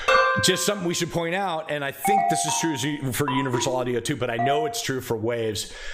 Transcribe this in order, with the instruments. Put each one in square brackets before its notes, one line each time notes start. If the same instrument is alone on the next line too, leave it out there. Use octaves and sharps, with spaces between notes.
[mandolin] C5 D6 F#6
[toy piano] G5
F5
A#5
B5
F4
F5